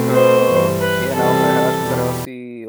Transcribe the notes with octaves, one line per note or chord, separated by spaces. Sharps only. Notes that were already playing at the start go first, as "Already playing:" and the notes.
Already playing: B2 A3 C4
C5
G2 E3 G3
B4
C3 E3 G3 C4 A4
E2 B2 G3